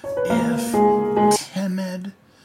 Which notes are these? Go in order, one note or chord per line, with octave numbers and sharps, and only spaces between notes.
C#5
B4
A#3 A#4
G#3 G#4
G#3 G#4